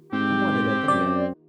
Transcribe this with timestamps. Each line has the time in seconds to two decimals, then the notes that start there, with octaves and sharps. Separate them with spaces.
0.13 G#2 C4 G4
0.88 F#2 D5